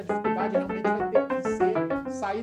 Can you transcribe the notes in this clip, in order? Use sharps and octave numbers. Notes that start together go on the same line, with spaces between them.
G#3 G#4
A3 A4
A3 A4
C#4 C#5
A3 A4
G#3 G#4
F#3 F#4
C#4 C#5
C4 C5
A3 A4
F#3 F#4
E3 E4
C#4
C4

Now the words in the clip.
a dificuldade realmente vai ter que ser sair